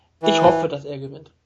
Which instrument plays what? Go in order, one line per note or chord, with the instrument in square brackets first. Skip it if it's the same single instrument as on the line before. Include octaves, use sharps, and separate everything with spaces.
[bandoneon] E3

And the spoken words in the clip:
Ich hoffe, dass er gewinnt.